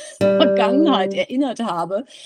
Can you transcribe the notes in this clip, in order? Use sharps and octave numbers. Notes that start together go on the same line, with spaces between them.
G3